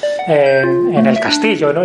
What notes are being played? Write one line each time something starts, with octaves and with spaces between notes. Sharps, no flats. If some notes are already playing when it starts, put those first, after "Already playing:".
D5
F#5
G6
F4
A3
E5
D4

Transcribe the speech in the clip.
en, en el castillo ¿no?